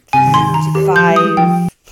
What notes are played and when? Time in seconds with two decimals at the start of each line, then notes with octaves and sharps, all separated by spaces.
0.13 C3 G#5
0.27 D#3
0.34 C6
0.40 D#3
0.54 A#5
0.75 G4
0.96 F3 G6
1.10 G3
1.16 D#6
1.24 G#3
1.37 F3 G5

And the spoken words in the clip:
years ago. five